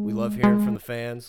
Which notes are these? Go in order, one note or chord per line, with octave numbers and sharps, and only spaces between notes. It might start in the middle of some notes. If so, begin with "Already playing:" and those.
Already playing: G#3
G#3